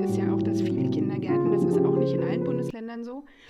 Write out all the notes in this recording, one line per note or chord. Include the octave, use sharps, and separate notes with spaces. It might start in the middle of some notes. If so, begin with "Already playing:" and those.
Already playing: G3 F#4
A2
E3
A2
F#3
C3
D#3
C3
C#3 F4
F3 G#4
G4
F3
G#4
G4
C#3
C#3 C5
F3
B4
F3
B4
C#3